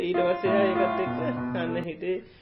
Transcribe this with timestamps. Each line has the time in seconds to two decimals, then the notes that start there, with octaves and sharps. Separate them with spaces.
0.14 F4
0.45 A2
0.75 F4
1.06 B2
1.37 B2
1.67 A4